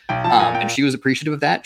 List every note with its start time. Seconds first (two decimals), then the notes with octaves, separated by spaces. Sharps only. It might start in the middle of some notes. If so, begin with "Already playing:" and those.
0.09 B1 G5
0.24 F3 A5
0.40 A#2 G#5
0.55 G5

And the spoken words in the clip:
Um, and she was appreciative of that.